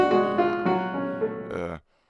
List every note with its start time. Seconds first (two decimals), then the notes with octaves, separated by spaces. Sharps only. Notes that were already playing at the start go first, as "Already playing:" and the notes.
Already playing: D4 F#4
0.11 G#3 F#4
0.38 F4
0.65 F#3 F#4
0.94 C#4
1.21 A3